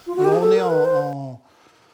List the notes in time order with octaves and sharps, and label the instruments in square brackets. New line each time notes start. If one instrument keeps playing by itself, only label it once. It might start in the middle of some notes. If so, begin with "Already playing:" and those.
[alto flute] F4
F#4
G4
G#4
A4
A#4
B4
C5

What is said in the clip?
Alors on est en en